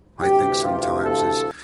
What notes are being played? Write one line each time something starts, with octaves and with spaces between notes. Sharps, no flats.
D2 C3 E3 G4
F4
A4